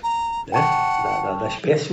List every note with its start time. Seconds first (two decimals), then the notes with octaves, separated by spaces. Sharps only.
0.03 A#5
0.52 F#5 G5 A5 C#6